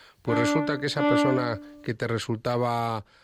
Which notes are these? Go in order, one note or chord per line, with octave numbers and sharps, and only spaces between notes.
D4
D4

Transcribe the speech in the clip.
pues resulta que esa persona que te resultaba